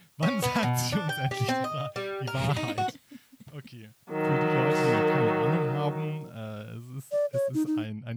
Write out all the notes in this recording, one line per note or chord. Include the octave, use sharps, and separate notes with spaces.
C#4
B3
B2
D4
G5
G4
C4
D#5
G3
A#4
D#4
F#4
D#3 F#3
D5
C#5
D#4
D#4